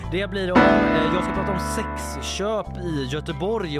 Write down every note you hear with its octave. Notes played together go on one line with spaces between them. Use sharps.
D2 B3 D4 E4 B4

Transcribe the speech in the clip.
Det blir det om. Eh, Jag ska prata om sexköp i Göteborg.